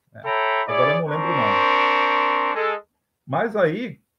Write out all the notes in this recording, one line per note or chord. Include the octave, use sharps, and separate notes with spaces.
A4 C#5 E5 G5 A#5 B5
E4 G#4 C#5 D5
C4 D4 A#4 C5 C#6
G#3 A4